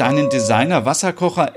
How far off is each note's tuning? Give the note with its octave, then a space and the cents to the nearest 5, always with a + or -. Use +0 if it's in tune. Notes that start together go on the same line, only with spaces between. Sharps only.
C#5 +0 B5 +20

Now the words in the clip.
deinen Designer-Wasserkocher